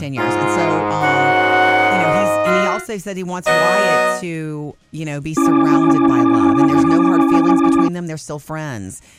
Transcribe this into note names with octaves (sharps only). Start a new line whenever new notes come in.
G#2 G#3 F4
F#2 G#3 C#4 F#4 F#5
D#5
F4 F#4
F#3 B3 D#5
C#4 E4 G#5 D6